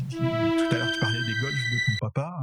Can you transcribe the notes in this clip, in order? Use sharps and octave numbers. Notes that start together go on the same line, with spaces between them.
E4
G6
B6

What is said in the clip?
Tout à l'heure, tu parlais des golfs de ton papa.